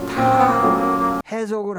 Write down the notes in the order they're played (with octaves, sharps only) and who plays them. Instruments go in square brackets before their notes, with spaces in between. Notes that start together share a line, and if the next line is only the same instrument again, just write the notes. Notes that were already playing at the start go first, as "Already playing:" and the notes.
Already playing: [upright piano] A#2 F#3 A3 C#4 F4
[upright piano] A#2 [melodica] C4
[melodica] B3
A#3
[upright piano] F#3 A3 C#4 F4
[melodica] A#3
A#3